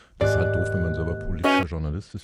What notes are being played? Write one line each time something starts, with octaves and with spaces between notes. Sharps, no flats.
D#2 G#2 G4 D5 D#5 F#6
C#4 F#4 B4 D#5 E5 D#7 F7